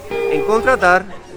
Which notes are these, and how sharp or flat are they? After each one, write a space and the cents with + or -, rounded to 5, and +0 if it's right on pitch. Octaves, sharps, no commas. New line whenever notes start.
G4 +45 A#4 +0